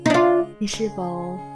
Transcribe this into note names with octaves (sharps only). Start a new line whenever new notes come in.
D4 D#4 F4